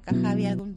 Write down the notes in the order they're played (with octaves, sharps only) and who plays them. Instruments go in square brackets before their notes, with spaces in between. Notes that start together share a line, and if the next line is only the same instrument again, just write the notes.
[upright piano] B2 F#3 B3 E4